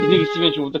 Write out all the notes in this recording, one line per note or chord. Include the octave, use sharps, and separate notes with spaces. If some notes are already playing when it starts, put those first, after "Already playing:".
Already playing: G#4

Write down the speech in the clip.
기능이 있으면 좋은데